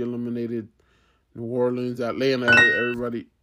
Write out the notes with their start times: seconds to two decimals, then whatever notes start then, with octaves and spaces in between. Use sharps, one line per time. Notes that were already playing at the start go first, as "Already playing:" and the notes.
2.48 F#6
2.53 E7
2.57 A#6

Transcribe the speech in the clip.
eliminated. New Orleans, Atlanta, everybody